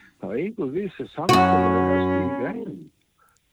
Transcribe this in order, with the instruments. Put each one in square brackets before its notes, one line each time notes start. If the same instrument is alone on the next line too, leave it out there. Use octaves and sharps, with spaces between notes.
[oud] F#2 F#4 [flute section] C#4 B5